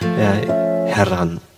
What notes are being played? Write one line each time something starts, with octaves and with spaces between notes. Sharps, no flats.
F3 A3
C#4 E5